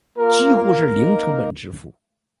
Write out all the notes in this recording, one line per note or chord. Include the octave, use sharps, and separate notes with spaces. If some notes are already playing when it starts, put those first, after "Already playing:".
A#3 F4 A#4
A#4
A#3 D#4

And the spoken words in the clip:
几乎是零成本支付，